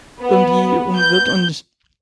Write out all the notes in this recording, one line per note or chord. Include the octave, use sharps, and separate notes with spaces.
B3
G6